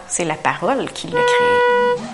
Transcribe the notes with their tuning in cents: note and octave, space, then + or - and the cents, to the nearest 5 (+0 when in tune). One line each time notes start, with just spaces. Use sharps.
B4 -20